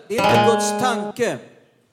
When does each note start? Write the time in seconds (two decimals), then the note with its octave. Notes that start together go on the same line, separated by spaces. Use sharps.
0.18 G3
0.24 G#3
0.29 A#2
0.34 G#3